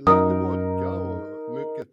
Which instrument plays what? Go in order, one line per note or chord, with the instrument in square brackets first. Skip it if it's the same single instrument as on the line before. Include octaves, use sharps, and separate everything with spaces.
[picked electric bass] F#2 [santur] D#4 A#4 [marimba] D#6